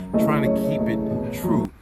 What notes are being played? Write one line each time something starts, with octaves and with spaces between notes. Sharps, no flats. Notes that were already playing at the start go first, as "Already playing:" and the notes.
Already playing: F#2
C#3 E3 A3 D#5
F#2 C#5
C#3 E3 A3
B2
F#3 A3